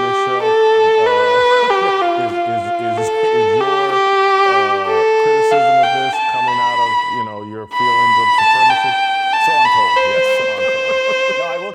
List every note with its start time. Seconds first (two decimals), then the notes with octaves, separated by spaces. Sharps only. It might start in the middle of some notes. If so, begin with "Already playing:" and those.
Already playing: G4
0.43 A4
1.06 B4
1.70 G4
2.02 F4
2.33 F4
2.97 A4
3.61 G4
3.93 G4
4.87 A4
5.51 F5
5.83 G5
6.15 A5
6.47 B5
7.74 B5
8.38 A5
8.70 G5
9.33 A5
9.65 B5
9.97 C5
10.61 C5